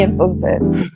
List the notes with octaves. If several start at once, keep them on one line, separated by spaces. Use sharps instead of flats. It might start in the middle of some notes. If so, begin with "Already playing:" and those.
Already playing: F1 F2 D3 G3
E3 G3 B3 D4